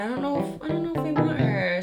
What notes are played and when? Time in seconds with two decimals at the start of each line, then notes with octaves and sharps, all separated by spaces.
0.17 F#3
0.35 E3 F#3 G3
0.69 D#3 G3
0.95 D3 C4
1.16 B2 D#3 E3 E4 G#4 A4
1.39 C3 D#3 F3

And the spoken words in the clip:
I don't know if I don't know if we want her.